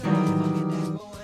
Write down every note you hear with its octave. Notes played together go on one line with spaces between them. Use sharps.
D#3 E3 F#3 G3